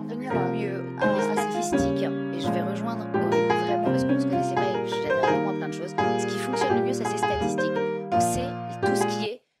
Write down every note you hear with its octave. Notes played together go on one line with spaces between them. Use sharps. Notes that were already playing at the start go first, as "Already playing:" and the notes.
Already playing: D#3 G#3
C3 F3 A#3 A#4
D#3 G#3 C5
A#4
G#4
F4
C#3 G3 A#3 C#4
A#2 F3 G#3
A#2 F3 G#3 G4
A#4
G#4
F4
C3 G3 A#3 C4
C#4
F4
A#2 G3 A#3 G#4
A#4
A#4
C5
G#4
D#3 G3 A#3 A#4
A#2 G3 A#3 G#4
A#4
G#4
A#2 G3 A#3 G4
G#4
G#4
D#3 G3 A#3
C5
A#4
A#2 F3 A#3 F4
A#2 G#3 G4
G#4